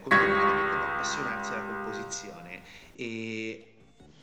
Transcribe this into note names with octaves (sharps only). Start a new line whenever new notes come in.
C#2 G3 C#6 G#6 A#6 B6